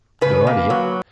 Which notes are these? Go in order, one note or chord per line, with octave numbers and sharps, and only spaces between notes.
C#3 B4
A#3
F#3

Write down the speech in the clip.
Yo lo haría.